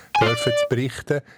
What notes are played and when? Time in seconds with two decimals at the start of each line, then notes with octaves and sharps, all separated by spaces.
0.16 G#5
0.21 F4
0.26 D5